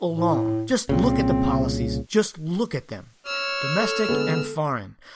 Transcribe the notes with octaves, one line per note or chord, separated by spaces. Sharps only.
A2
C2 A#2 C#3 C4
C#5 E6 F6
A4
D3 G#3 B3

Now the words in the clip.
along. Just look at the policies. Just look at them. Domestic and foreign.